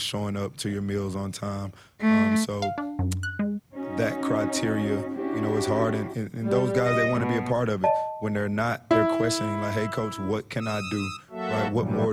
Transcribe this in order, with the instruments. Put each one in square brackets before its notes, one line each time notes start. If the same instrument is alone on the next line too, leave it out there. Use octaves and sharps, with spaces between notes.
[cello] A3
[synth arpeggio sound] F5
D4
F#2
F#6
G#3
[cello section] C#4 D#4 F#4
C#4 D4 E4 F#4 G4
[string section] G3
D#5
B2
[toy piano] D#5 A5
[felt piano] E4
[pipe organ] D#6 E6
F#3 A#3 F#4 A4 E5
G2 A#2 E3 F#3 G3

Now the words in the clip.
showing up to your meals on time. Um, so that criteria, you know, is hard. And, and, those guys, they want to be a part of it. When they're not, they're questioning, like, hey, coach, what can I do? Right? What more